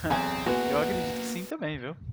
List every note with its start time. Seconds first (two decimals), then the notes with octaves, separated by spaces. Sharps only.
0.10 B1 E2 C4 G#4 A4 G#5
0.46 E3 G#3 A#3 B3 F#4 G#4 A4